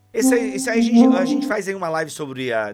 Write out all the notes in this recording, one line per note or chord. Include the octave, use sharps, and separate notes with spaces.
C4
A#3
A#3
C4
D4